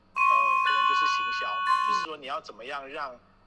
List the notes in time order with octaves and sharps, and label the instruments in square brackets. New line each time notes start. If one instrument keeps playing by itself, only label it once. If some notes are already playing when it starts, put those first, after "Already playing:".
[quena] C6 [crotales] C#6 D#7
[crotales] F#6 A6 F#7
[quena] C6 [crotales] A6